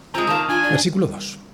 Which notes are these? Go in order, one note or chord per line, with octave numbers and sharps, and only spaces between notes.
G#3 C4 F4 A#5
D#3 A#3 A5
D4 F4 G#5
D5